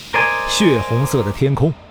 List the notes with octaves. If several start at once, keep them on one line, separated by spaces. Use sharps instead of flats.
A#4 C5 D5 D#5 G#5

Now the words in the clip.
血红色的天空